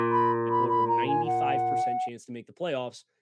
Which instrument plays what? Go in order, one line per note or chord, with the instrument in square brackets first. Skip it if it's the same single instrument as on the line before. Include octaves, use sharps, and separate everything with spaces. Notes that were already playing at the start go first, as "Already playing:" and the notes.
Already playing: [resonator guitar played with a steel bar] A#2
[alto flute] B5
B5
B5
A#5
G#5
F#5